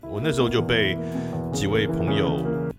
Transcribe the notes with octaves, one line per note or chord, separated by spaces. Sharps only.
E4
A#3
B2
E2
E4
A#3
B2
E2
C#3
A#3
E3
C#3
C#3
A#3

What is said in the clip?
我那时候就被几位朋友